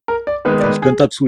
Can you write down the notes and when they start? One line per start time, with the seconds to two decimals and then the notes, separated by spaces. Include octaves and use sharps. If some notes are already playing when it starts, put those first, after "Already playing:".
0.08 A#4
0.27 D5
0.45 D#3 G#3 B3 B4
0.60 D5
0.64 B4
0.82 G#4